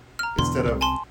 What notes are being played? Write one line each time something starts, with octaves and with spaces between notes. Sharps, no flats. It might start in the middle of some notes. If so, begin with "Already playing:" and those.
A#5 F6
E2 B2 D3 C6
C2 C3
G#5 A5 C6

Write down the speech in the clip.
instead of